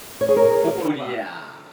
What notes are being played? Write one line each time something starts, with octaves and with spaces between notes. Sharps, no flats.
C#5
G#4
A#4